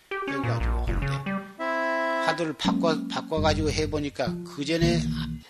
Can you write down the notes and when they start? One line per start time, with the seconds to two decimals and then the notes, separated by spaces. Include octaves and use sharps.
0.11 G4
0.27 C#4
0.43 A#2
0.60 A#1
0.87 F#1
1.02 C#3
1.26 G3
1.60 C4 E4 E5
2.64 F#3 G#3 A#3 C#4
3.37 F1 G2
4.27 F3
4.81 B1 D#3 E3 A#3